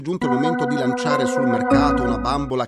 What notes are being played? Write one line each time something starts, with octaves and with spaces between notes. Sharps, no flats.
B3 B5
C5
A1 C#4 D#6